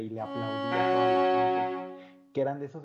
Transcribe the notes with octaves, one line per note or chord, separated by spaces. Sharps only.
C#4
F#3